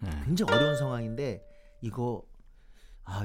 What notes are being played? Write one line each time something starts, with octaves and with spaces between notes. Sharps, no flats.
A#4 D5